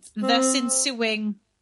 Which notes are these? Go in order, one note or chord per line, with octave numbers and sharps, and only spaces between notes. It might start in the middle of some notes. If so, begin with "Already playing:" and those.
C4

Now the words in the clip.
Thus ensuing